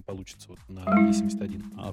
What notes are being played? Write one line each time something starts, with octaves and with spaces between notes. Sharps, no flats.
G3 G#3 E4